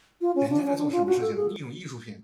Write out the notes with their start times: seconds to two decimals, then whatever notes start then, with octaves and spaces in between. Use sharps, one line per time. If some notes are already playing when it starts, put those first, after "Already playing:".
0.21 F4
0.35 C#4
0.50 D4
0.64 C#4
0.78 D4
0.92 F4
1.07 F#4
1.21 A4
1.36 G#4